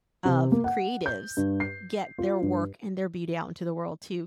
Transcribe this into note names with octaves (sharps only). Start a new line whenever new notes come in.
C3
A#3
F#5
G6
G2
C7
F4
G2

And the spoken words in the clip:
of creatives get their work and their beauty out into the world too?